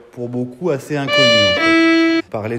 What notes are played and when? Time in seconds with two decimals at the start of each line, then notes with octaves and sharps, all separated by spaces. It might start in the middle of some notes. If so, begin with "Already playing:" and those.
1.10 D5
1.60 E4